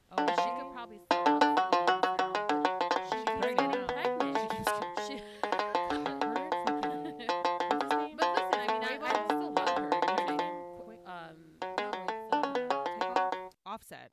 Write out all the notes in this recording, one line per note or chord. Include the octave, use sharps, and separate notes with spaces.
D3 D4
F3 F4
F3 F4
F3 F4
D3 D4
D3 D4
F#3 F#4
F3 F4
F#3 F#4
F#3 F#4
F#3 F#4
G#3
D3
F#3
F3
F3
F#3
A3
A3
B3
C#3 C#4
B3
B3
B3
C#3 C#4
A3
A3
G#3
F3
G#3
G#3
F#3
G#3
F3
D3
C#3
D3
F#3
F3
D3
D3
F3
F3
F3
D3
C#3
D3
F3
F#3
G#3
A3
A3
G#3
D3
F#3
F3
D3
F3
F3
F#3
F3
D3
F3
F#3
G#3
F#3
A3
D4
C#4
B3
C#3 C#4
F3
F#3
F#3
F#3